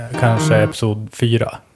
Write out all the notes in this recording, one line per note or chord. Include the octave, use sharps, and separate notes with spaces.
F2 D#4 G4
D#3